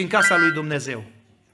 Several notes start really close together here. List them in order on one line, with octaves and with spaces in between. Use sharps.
F6 G6 B6